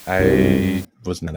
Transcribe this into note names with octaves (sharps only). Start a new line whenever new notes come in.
C2 G2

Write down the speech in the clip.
I was not.